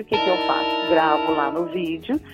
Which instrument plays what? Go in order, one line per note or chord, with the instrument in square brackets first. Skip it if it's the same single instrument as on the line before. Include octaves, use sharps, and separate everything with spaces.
[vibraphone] D#4 D5 D#5 [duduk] E4 [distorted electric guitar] A#4 [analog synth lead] A5